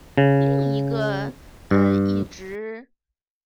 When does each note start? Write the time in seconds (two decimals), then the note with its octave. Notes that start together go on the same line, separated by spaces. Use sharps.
0.18 C#3
1.71 G2